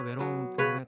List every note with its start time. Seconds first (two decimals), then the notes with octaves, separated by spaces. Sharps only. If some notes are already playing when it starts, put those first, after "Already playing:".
Already playing: B4 C#5
0.19 F#3 B3
0.58 C#3 B4 C#5